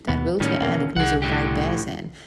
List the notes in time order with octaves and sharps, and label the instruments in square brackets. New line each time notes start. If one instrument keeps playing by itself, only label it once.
[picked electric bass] D#2 B2 B3
[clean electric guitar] D#2 C#4 [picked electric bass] A2 D#3 G3
[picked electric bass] B2 A#3
[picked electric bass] C2 [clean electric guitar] G#4 F#5
[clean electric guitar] A2 D3 G4